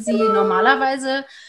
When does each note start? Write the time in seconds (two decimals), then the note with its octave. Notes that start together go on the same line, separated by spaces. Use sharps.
0.07 D#5
0.12 G#4
0.18 A4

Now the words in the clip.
sie normalerweise